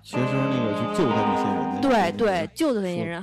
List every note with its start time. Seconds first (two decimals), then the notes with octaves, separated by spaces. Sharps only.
0.14 F3 G#3 D4
1.11 B3 C4 A#4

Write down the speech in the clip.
其实就是那个去救他那些人的。对对，救的那些人。